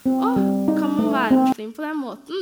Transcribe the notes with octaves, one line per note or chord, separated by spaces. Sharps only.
C4
G3
D#4
A3
C4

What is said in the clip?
Å, kan man være muslim på den måten?